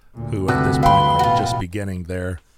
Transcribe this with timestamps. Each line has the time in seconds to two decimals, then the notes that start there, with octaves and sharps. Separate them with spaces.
0.15 D2 A#2
0.48 D2 G2 C3 F#4 A4 B4
0.83 B4 F5 G5 B5 C6
1.19 A1 B2 F4 F#4